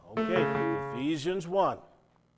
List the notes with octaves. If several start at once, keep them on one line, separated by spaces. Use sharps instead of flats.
A3 A4
C#3
A4
C#3
E4